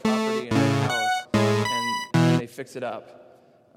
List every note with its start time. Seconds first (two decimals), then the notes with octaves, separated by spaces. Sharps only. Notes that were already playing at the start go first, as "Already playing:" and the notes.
0.05 A3
0.51 A2 C#3
0.90 F#5
1.34 A2 G#3
1.65 B5
2.14 B2 E3